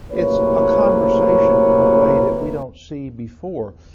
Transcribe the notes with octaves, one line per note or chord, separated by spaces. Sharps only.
F#1 A2 C3 A#3 B4 C#5